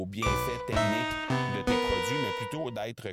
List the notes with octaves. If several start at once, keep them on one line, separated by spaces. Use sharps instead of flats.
B1 B4 D6
A2 D#4 E5
C3 B3
B3 A#4 B4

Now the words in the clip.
aux bienfaits techniques de tes produits, mais plutôt d'être